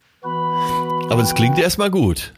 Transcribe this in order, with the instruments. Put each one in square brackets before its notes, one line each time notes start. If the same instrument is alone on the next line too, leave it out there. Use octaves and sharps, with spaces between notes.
[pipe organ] E3 B3 F#4 B4 [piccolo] B5
[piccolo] G5